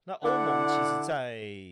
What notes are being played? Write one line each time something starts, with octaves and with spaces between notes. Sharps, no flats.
D3 E4 D5 F#5